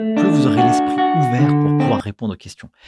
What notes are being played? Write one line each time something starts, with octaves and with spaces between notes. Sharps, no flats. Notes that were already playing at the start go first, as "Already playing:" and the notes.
Already playing: A3
D4
F#4
F#4
D3
C4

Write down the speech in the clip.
plus vous aurez l'esprit ouvert pour pouvoir répondre aux questions.